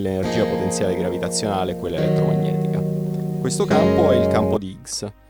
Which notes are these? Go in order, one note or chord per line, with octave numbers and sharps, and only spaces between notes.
F3 A#3 D#4 G#4
D#2 D#3 F#3
F#2 C#3 G#3 D#4 A#4